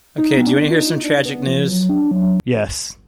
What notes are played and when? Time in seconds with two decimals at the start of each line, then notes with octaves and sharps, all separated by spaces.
0.18 D#4
0.37 B3
0.47 D4
0.71 F4
0.75 D#4
1.04 D4
1.25 B3
1.46 F3
1.69 F#3
1.89 D4
2.11 F#3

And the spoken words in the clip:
Okay, do you want to hear some tragic news? Yes.